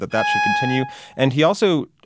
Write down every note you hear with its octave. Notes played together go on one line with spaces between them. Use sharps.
G#5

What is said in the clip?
that that should continue. And he also